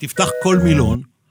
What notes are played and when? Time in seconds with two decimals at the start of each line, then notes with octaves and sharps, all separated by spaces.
0.16 B4 D#5
0.52 E2 D#3 F#3 A#4 C#5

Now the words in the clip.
תפתח כל מילון,